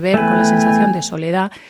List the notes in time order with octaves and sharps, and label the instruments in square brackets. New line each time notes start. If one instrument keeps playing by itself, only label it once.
[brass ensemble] E2 G5 G#5 [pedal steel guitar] A3 B4